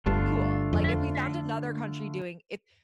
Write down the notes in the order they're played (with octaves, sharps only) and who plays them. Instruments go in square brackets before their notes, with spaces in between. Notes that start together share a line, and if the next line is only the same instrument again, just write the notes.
[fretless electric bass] G1 G2 [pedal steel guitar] D3 A3 D4 F4
[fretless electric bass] F2